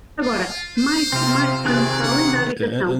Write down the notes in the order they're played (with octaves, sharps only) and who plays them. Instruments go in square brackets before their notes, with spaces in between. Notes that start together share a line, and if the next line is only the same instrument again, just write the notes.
[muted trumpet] F4
C5
[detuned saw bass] C3 [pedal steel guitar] C4 F4
[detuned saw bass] C3 [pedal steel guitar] D#3 G#4 F#6 [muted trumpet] D5
[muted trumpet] F#5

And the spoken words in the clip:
Agora, mais, mais estamos além da habitação...